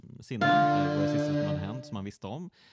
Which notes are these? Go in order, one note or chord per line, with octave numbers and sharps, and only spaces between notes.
D3 F4